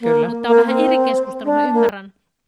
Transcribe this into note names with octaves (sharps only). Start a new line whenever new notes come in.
A#3
A#3
C4
D4
A#3